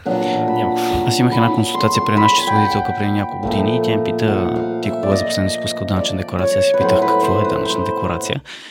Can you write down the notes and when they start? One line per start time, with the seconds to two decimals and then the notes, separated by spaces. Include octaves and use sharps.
0.05 A#2 F#3 B3 D4 A#5
0.48 B5
0.90 A#5
1.32 B5
1.74 C6
1.95 C6
2.17 B5
2.38 G#5
2.47 G5
2.55 F#5
2.64 G5
3.43 A#2 F3 A3
4.28 F#5
4.56 F5
4.84 E5
5.03 D5
5.11 D#5
5.96 D5
6.39 C#5
6.74 B4
6.80 A2 F#3 B3 C5
7.02 B4
7.23 C5
7.44 B4
7.65 C5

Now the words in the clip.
Да, няма Аз имах една консултация при една счетоводителка преди няколко години и тя ми пита, ти кога за последно си пускал данъчна декларация, аз си питах какво е данъчна декларация.